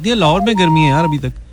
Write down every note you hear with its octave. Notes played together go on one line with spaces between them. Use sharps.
F5
G#5
F5
A4
A#5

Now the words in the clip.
नहीं है लाहौर में गर्मी है यार अभी तक।